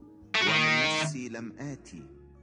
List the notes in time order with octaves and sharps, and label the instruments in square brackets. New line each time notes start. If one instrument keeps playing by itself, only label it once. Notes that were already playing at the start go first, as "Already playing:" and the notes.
[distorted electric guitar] A3
F#4
D#3